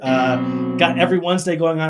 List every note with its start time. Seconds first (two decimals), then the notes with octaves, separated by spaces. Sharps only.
0.06 B2 F#3 C4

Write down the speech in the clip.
Uh, got every Wednesday going on.